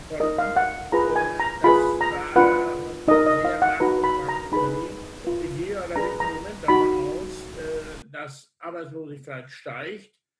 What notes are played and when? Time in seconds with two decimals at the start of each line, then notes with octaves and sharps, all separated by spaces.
0.20 D#4 A#4 D#5
0.38 F5
0.56 F#5
0.92 F4 G#4 B4 A#5
1.16 G#5
1.40 A#5
1.64 F4 G#4 B4 B5
2.01 A#5
2.36 D4 F4 B4 F#5
3.08 D#4 A#4 D#5
3.27 D#5
3.45 F5
3.62 F#5
3.80 D#4 F#4 B4 A#5
4.04 B5
4.29 A#5
4.52 D#4 G#4 B4 B5
5.25 F4 B4
5.96 D4 G#4 B4 A#5
6.20 A#5
6.68 D#4 F#4 B5